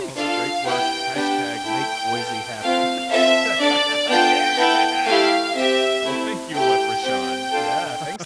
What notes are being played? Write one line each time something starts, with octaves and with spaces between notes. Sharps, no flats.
D4 F4 A4 F5
B3 E4 G4 G5
B3 D4 G4 G5
A3 E4 A4
B3 F4 A4
A3 C4 F4 F5
C4 F4 A4 E5
D4 A4 D5
B3 D4 F4 A4 G5
B3 E4 A4
A3 E4 G4 F5
C4 G4 E5
A3 C4 E4
A3 E4 G4 G5
C4 G4 G5
D4 F4 A4